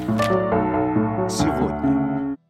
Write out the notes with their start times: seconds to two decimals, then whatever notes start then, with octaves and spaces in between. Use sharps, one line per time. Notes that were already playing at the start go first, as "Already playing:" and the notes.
Already playing: B1
0.08 A2
0.19 D5
0.30 F#3
0.52 B1 A4
0.74 B1
0.96 A2
1.18 F#3
1.40 D2
1.61 D2
1.83 C#3